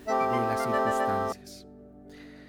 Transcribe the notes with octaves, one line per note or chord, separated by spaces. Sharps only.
A3 C4 G4 E5
D6
C6
F5
D5
D5
D5